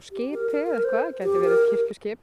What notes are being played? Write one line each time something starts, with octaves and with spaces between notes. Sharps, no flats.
G4
A#4
A#4
A#4
C5
G4
A#4